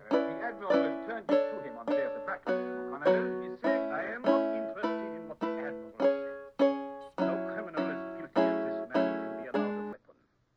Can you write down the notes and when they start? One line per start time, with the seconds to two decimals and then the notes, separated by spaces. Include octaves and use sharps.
0.11 C#4 E4 B4 D5
0.70 C#4 E4 B4 D5
1.29 D4 A4 C#5
1.88 D4 A4 C#5
2.47 F#3 B3 F#4 C#5
3.05 F#3 B3 F#4 C#5
3.64 A3 C#4 E4
4.24 A3 C#4 E4
4.83 A3 E4 B4
5.41 A3 E4 B4
6.00 C#4 G#4 C#5
6.59 C#4 G#4 C#5
7.18 F#3 C#4 E4
7.77 F#3 C#4 E4
8.36 F#3 A3 C#4 E4 G#4
8.94 F#3 A3 C#4 E4 G#4
9.54 G#3 D4 G#4